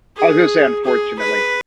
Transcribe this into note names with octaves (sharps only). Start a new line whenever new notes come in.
G#4
G#4
B4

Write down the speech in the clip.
I was going to say, unfortunately,